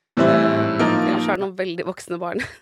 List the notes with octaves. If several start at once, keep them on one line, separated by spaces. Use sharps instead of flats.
A2 E3 G3 C4 E4
F3 A#3 D#4